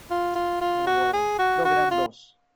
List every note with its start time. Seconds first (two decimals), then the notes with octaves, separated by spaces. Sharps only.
0.11 F4
0.36 F4
0.61 F4
0.87 F#4
1.13 G#4
1.39 F#4
1.65 F#4
1.91 F4